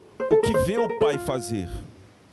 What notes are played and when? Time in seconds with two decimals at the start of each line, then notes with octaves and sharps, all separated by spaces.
0.20 C5
0.31 A4
0.43 A#4
0.54 C5
0.77 A#4
0.89 A#4
1.01 A4
1.13 F4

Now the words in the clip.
o que vê o pai fazer.